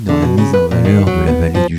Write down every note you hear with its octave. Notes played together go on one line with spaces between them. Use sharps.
D3
B2
C#3
B4
A#2
D#3
F#3
B3
F3